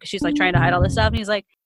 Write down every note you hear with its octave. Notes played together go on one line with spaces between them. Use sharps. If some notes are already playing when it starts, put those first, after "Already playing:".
D4
C3
F2
E2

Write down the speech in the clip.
because she's like trying to hide all this stuff. And he's like,